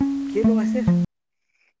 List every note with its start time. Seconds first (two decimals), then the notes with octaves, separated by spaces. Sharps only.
0.01 C#4
0.44 A3
0.88 F3